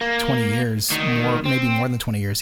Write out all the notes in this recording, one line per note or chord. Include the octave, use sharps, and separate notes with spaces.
A#3
D2 D#3
C4